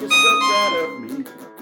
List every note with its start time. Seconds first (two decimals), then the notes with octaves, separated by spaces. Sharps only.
0.11 D#6
0.41 C6